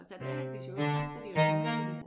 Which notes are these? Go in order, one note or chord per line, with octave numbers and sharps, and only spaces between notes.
C3 C4
D3 D4
D#3 D#4
A#3 A#4